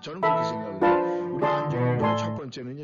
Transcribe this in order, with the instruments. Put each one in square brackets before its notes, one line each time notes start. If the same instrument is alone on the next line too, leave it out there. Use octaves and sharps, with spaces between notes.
[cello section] E3 [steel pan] A4 E5 B5
[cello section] F3 [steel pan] D4 F4 B4 F5 A5
[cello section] D3 [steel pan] G#4 D5 A5 C6
[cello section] B2
[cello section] A2 [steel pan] A4 D5 G#5 C6